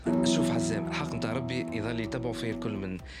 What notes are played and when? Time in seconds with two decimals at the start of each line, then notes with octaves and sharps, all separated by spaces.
0.06 B2 E3 F#3